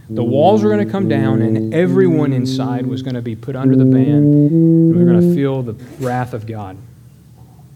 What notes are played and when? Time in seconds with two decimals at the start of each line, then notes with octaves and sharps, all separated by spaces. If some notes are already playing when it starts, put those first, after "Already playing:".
0.10 A2
0.99 A2
1.86 C3
3.63 C3
4.06 D3
4.50 E3
4.95 F3